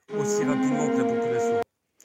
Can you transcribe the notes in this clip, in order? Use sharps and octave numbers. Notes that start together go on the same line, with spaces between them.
G#3
C4
A#3